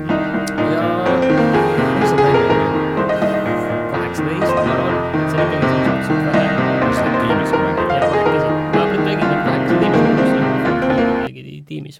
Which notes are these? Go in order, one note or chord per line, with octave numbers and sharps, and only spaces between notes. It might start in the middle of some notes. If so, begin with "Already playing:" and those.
Already playing: D#3
C2 D#4
C2
A#2 D#4
A#2
F2 C4
C4
D#3
A#3
F2 G#4
C3
F2 G#4
G#4
F2
A#4
D#3 A#4
D#3
C2 C5
D#5
C2 D#5
D#5
A#2
A#2
F2
D#3
F2 D#5
C5
D#5
C3
F2
D#3
F2 D#5
C3
C2
D#3
C2 D#5
C3
D#2 C5
D#5
D#2
C5
D#3 A#4
D#3 A#4
F2 C5
F5
F2 D#5
G#4
D#3 A#4
D#3
C2 G#4
D#3
C2 F4
C3
C2 F3
G#3
D#3 A#3
A#3
C2 C4
C3
D#2 F4
C4
D#2
A#3